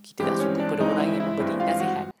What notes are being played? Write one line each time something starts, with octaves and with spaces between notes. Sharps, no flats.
G2 E3 G#3 C4 G4
C#4 C#5
D4 D5
G2 E3 G#3 C4 D#4 D#5
E4 E5
E4 E5
G2 E3 G#3 C4
F4 F5
F#4 F#5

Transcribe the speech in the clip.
kita tak suka kepada orang yang memberi nasihat